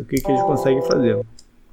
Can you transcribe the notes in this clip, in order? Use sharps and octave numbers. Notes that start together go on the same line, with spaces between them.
G3
F3
E3
E3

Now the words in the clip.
o que, que eles conseguem fazer.